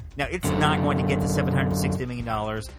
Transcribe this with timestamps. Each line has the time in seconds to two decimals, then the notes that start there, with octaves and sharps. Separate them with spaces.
0.44 F#2 D3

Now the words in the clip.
Now, it's not going to get to $760 million